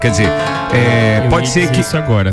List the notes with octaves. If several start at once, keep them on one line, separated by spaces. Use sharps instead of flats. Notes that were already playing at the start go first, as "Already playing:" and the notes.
Already playing: A2 E4
D3
A3 D4
F3
C#4
F3
A#2
A3
A3
A#2
A#2
A#2
A2 D4
G3
A2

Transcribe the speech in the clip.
Quer dizer, é, pode ser que isso agora.